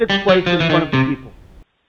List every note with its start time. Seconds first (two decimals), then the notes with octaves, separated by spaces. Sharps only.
0.10 G3
0.29 F#3
0.46 F3
0.60 E3
0.70 D#3
0.93 C3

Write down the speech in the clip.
its place in front of the people.